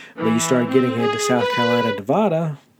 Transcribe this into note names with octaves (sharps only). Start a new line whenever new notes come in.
E3
C4
G#4
B4